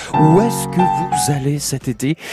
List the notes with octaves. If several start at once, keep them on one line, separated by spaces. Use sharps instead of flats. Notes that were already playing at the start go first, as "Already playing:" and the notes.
C#3 F#3 A#3 G5 A5
G5 A5
F#5 G#5